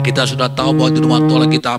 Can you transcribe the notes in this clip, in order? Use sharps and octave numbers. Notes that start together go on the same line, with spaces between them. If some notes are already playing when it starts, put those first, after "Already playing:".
Already playing: C#3
D#3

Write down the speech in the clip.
kita sudah tahu bahwa di rumah Tuhan kita